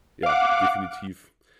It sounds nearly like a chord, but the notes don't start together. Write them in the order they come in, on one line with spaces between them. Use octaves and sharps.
F5 D6 F#5